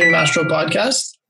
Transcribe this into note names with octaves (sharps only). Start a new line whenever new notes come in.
B6
D7
F6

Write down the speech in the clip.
and Mastro podcast.